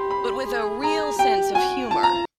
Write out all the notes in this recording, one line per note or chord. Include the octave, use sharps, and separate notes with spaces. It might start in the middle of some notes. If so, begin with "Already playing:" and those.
Already playing: G4 B5 C6
B5
G#4
G#4 A#5
G4 G5
F#4 G#5
F4 A5
A#5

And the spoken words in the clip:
but with a real sense of humor,